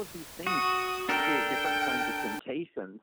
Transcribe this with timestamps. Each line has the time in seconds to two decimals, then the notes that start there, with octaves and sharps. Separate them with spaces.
0.47 F#4 D#6
1.09 D4 A4 A#4 G5